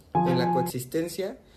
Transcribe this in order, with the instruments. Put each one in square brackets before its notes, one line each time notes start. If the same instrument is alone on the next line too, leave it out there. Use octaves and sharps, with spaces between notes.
[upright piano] F3 [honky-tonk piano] G#5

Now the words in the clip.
en la coexistencia